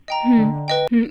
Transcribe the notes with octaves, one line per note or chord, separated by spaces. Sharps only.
D#5 G5 A#5
D3
B4 D#5 G5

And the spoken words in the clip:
Mm-hmm.